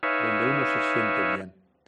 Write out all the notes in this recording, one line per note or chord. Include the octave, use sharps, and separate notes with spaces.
D#4 B4 C#5 E5 F5 G#5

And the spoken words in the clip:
donde uno se siente bien.